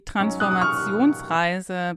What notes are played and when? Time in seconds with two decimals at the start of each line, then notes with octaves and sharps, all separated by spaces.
0.19 G#2 F#3 C#4
0.40 D#6 F#6
0.51 D#6
0.61 C#6 F6